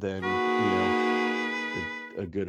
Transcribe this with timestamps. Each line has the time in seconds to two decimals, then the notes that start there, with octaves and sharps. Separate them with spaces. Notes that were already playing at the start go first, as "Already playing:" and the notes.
0.23 A#3 D#4 F#4 G#4 B4